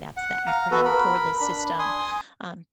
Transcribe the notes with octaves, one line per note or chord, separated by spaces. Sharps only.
F#5
F5 A#5
B3 F#4 A4 B4
A#4 B5
D4 B5
G#5 C6 D#6